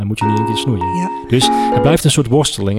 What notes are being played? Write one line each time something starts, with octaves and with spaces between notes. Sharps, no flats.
C#4 F4 G#4 A#5
A#5
A#3 C#4 F4 G#4 G#5
B4